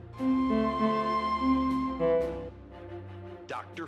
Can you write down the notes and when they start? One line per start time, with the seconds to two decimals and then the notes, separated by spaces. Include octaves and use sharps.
0.19 C4 C6
0.50 A3
0.80 A3
1.40 C4
2.00 E3